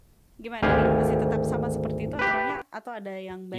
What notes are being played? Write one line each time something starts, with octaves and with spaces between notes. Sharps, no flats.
G#1 D2 G4 F5 G#5
G4 B4